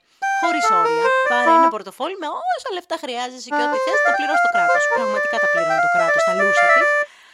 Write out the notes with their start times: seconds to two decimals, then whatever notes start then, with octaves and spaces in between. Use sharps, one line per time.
0.22 G5
0.43 F5
0.63 A4
0.84 A#4
1.04 C5
1.26 D5
1.46 E4
3.51 D4
3.72 C5
3.93 D5
4.05 F5
4.14 G5
4.34 F5
4.54 F5
4.69 C5
4.75 D5
4.91 A#4
4.95 C5
5.16 D5
5.36 D5
5.57 E5
5.70 G5
5.78 F5
5.99 E5
6.08 D5
6.18 E5
6.39 D5
6.57 F5
6.69 E5
6.80 D5